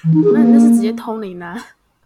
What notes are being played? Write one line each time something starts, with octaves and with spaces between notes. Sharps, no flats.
E3
D#4
G#4
A#3